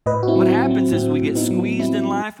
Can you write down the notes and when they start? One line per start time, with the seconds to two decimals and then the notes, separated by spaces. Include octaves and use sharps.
0.06 A2 B4 D#5
0.23 F#4
0.28 C4 E4
0.36 F#3
0.50 C4 E4
0.63 F#3
0.71 C4
0.92 A2 C4
1.22 A2
1.35 B3 D#4
1.51 F#3
1.79 F#3 C4 E4